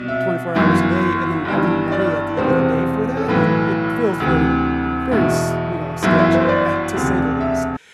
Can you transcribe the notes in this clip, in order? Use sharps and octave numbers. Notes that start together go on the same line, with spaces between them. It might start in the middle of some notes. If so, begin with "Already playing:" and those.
Already playing: C2 B2
E5
G1 F#2 E3
G1 G2 E3
D5
E1 E2 C3 C5
A4
B1 A2 E3 B4
D2 C3 E3
E1 E2 B2 E4
G1 F#2 E3 E4
E4
C5
D5
E1 D2 C3
E5